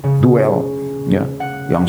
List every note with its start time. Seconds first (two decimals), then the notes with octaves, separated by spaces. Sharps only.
0.04 C#3
1.40 F#5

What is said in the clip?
duel, ya, yang